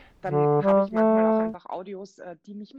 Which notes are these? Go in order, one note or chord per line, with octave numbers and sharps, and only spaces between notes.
D3
G3
A3